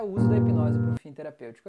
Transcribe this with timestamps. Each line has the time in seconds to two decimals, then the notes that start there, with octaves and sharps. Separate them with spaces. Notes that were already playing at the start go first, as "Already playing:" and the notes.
0.17 G2 A#2